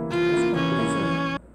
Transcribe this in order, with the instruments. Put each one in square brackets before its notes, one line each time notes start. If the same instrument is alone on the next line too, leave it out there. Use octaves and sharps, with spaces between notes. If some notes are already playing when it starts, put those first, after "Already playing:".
Already playing: [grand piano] E3 A#3 E4
[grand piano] E3 [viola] F4
[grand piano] A#3 E4
[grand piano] E3 [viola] C#4
[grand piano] A#3 E4
E3